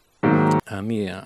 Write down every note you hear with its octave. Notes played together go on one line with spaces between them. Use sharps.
G#2 D#3 F#3 A#3